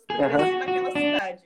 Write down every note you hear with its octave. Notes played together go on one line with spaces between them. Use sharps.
G#4
F#4
F#4
D4